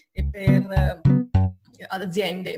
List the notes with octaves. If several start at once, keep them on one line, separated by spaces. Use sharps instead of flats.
C#2
C#3 F#3 B3
C#2
C#3 F#3 B3
F#2